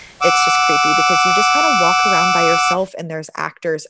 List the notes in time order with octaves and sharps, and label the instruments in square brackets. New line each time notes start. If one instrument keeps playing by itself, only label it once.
[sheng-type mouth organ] F#5 D6 E6